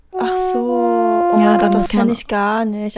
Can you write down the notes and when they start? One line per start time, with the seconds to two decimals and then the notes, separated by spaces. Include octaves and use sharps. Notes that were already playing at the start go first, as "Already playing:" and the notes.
0.15 F#4
0.67 F4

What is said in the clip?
Ach so, oh ja, mein Gott, das kenne ich gar nicht.